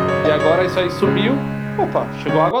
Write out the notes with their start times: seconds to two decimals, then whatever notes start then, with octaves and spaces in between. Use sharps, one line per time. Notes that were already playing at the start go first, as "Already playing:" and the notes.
Already playing: G#1 F#2 C#3 F#3 D#5
0.08 C#5
0.25 D#5
0.40 C#5
1.02 C#2 C#3 G#3
2.28 D#3 C#5